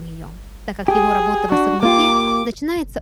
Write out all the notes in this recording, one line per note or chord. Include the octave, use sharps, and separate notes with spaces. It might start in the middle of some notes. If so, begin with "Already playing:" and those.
G4 G#4
D4 F#4
A#3 F4 G4 D6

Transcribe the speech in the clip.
ее, так как его работа в особняке начинается